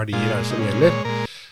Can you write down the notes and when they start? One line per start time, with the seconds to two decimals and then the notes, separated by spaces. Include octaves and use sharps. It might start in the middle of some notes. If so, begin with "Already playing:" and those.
0.13 A#2 G#3 F4
0.51 D#4
0.59 C#4
0.82 C#5
1.05 A#2 G#3 A#4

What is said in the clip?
verdier er det som gjelder?